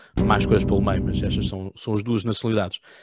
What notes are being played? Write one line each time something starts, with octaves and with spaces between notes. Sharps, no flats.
F1 B1 G3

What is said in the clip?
mais coisas pelo meio, mas estas são, são as duas nacionalidades